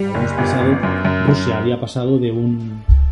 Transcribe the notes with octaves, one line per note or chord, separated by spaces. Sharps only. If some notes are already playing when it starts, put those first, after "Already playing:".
Already playing: G3
F#1
G1
G1
F#2
F#2
F#2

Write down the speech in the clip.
Habíamos pasado, Rusia había pasado de, un,